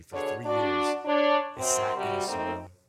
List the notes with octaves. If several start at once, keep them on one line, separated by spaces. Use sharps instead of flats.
B2 D3 G#4 C#5
D4 F#4
D4 C#5
F#2 C4
C3 G3 F#4
A3 A#3 C4 D#4